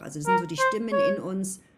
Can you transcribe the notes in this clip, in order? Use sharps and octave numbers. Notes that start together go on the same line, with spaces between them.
A#4
C5
C#5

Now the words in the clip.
Also das sind so die Stimmen in uns,